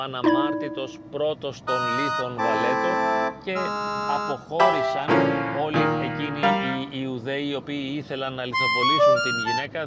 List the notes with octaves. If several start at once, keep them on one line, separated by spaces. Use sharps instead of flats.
D#4 E4 D5 B5 G#6
D#5 A#5 D#6 F#6
A3 C4 E4 A5 D6
G#3 E6 F6
G4 E5 G5 G#5 B5 D6
A#2 D3 E3 F3 A#3 C#4
A#2 D#3 A#3
G3 A#4 F5
C6
C#6
D5
F6
A5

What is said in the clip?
αναμάρτητος πρώτος των λίθων Βαλέτο και αποχώρησαν όλοι εκείνοι οι Ιουδαίοι οι οποίοι ήθελαν να λιθοβολήσουν την γυναίκα